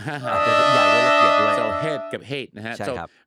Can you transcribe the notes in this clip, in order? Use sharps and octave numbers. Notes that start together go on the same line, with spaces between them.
D4 D#5 E5